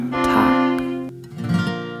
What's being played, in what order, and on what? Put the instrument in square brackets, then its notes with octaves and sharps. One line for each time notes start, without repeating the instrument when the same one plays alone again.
[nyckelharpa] C4 [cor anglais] D4 [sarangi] F4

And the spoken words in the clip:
Tag.